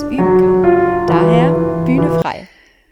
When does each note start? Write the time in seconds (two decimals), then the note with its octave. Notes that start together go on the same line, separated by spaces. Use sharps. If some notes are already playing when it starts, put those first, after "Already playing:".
Already playing: D4
0.18 F#3
0.64 F4
1.08 E3
1.54 E3
1.98 E3